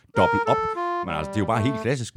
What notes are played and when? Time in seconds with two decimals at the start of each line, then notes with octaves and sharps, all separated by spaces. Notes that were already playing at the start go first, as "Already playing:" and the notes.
0.15 A#4
0.46 A4
0.76 F4
1.06 G3
1.50 A3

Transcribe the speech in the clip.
dobbelt op. Men altså, det er jo bare helt klassisk.